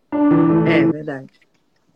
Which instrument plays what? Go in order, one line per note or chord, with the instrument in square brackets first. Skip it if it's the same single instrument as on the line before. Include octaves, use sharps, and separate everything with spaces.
[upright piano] D4
E3
A3
E3